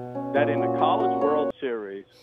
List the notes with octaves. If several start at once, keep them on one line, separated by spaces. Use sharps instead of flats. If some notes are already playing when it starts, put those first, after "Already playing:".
Already playing: B2
C#4
A#2
F#4
F#4
F#4
C#5